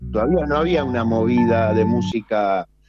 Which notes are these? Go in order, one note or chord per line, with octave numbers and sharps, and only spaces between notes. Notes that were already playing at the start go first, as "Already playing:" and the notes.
Already playing: C2 B2 F#3
C2 F#5
B2 F#3
G2 A5
D3 F#3
G2 A5
D3 F#3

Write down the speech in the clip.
todavía no había una movida de música